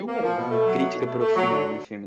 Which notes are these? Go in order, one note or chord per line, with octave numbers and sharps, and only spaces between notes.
A#3
F3
B2
A3
F#3
B2
B2
A3
A3
F#3
D3